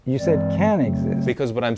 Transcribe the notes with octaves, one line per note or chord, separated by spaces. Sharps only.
G2 E3 G#3 C4 D5
C#3 F#3 A3 C4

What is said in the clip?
you said can exist. Because what I'm